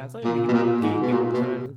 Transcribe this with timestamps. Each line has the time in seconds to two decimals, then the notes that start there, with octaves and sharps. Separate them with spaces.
0.24 A#2
0.48 B2
0.53 A#2
0.82 G#2
1.02 B2
1.12 A#2
1.34 B2